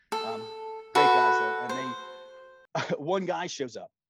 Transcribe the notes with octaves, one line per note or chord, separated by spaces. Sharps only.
A4
F#4 A4 B4
C5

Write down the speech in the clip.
Um, great guys though. And they, one guy shows up